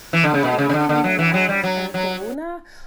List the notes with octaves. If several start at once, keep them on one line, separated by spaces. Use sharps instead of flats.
E3
D3
C#3
B2
C#3
C#3
D3
D3
F#3
E3
F#3
G3
F#3
F#3